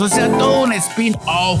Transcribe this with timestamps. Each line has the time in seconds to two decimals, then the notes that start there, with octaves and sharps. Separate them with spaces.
0.11 F2 C3 E3 A3 F5 A5
0.33 G5 B5
0.53 F5 A5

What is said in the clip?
o sea, todo un spin-off.